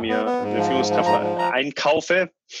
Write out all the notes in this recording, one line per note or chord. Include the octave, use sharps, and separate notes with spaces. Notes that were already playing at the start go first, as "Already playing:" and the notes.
B3
B3
G#2
F3
G#2
F3
G#2 A#5
F3
A#5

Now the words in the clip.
mir eine Führungskraft einkaufe,